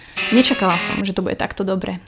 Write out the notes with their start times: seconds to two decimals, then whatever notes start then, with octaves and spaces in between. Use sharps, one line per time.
0.17 F#3 G3
0.46 C#5
0.70 E2 G#3